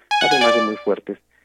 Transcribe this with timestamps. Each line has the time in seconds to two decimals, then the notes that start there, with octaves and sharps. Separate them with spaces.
0.11 G#5
0.21 F#5
0.31 G#5
0.41 D5